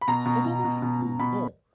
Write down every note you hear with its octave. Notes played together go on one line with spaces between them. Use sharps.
B5
B2 A#5
B2
B2
B2
B2
B2
B2 B5